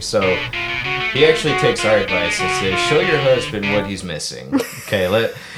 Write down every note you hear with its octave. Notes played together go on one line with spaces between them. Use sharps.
B2 D4
A2 F4
B2
C#3 F#4
A3
A3 F4
G#3 F#4
G#3 F4
A3 D4
G#3
D3 F#4
C#3
B2
D3 F4
F3
D3 F#4
C#3 D4